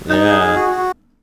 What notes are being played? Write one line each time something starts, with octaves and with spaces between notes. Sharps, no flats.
D#4
G#4
G#4
F#4
F#4